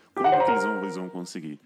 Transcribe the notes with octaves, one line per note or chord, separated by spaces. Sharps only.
G4
F#5
C5
A#5
A#4